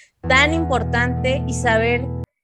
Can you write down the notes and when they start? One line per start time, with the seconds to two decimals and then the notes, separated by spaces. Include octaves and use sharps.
0.23 E2
0.71 B2
1.17 A3
1.63 E4